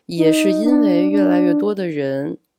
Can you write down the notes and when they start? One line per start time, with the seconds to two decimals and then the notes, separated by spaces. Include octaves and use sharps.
0.18 D#4
0.65 D4
1.11 D4